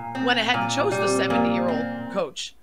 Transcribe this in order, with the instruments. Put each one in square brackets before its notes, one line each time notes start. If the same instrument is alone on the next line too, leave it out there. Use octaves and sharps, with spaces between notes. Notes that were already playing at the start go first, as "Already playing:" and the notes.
Already playing: [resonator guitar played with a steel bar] A#2
C4
A#2
[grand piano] F4
[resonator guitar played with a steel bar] G3
[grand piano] C4
[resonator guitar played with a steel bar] A#2 [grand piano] A#3
[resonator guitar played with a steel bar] C4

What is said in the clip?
went ahead and chose the 70 year old coach.